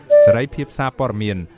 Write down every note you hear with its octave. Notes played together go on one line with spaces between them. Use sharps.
D5